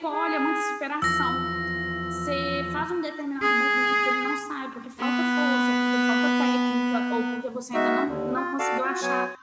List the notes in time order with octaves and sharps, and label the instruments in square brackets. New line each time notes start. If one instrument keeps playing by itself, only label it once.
[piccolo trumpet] G#4
[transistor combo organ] E2 F3 [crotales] E6 A#6
[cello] G#4
[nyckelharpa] B3 B4
[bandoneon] G#3 D#4 F#4 E5
D#2 D3
F4
F#4 A4 D5 F5 A5
F4 F#4
F#3 B3 C#5 G#5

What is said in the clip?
poli é muita superação. Você faz um determinado movimento que ele não sai porque falta força, ou porque falta técnica, ou porque você ainda não, não conseguiu achar